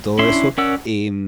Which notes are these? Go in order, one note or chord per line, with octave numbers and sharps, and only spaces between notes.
C#4 D4 E4 C6
C#4 A#4 D5 F#5 E6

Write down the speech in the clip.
todo eso, eh,